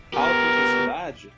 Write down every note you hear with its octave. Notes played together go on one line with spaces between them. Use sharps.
B3 G4 A#4